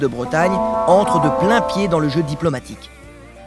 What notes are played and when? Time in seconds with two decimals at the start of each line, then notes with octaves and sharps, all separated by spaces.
0.25 B3
0.41 A3
0.57 A3
0.73 A3
0.89 B3
1.05 B3
1.22 C4
1.38 D4